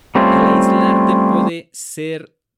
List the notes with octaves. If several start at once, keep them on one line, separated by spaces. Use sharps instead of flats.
G3 A3 C4 C#4 F4